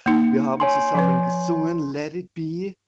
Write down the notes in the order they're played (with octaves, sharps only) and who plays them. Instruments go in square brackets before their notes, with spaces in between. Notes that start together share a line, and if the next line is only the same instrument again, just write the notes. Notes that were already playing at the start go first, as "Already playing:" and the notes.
[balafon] A#3 D#4
[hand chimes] C#5 G#5 C6
[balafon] F3 B4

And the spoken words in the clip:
Wir haben zusammen gesungen, Let It Be.